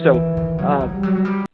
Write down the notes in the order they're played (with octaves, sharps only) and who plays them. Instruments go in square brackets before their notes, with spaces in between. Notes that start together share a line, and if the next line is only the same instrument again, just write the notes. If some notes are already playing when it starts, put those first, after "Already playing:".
Already playing: [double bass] E3
[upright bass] D#3
D#3
[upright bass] C#3 [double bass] F#3
[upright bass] F3
[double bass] G3
[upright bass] F#3
G3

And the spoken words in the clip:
So, um,